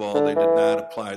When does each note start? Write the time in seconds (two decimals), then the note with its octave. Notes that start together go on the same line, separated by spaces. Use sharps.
0.14 D3
0.36 E3